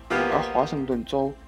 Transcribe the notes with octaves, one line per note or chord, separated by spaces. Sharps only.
B2 F3 A#3 B3 F4 G4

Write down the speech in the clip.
而华盛顿州